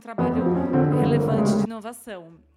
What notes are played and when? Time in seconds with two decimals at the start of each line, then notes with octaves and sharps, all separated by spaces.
0.18 F2 B3
0.37 C4
0.46 F3
0.55 C#4
0.73 D3 C4
0.92 B3
1.01 G1
1.10 A#3
1.28 C#3 A3
1.38 G#3
1.46 G3